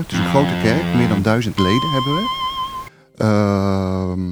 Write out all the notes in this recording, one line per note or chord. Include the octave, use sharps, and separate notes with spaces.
F2
C6